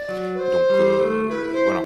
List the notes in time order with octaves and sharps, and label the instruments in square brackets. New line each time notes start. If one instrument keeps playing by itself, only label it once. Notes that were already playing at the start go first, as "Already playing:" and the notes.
Already playing: [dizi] D5
[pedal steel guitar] F#3
[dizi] B4
C5
[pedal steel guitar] G3
A3
[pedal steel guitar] E4 [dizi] B4
[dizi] C5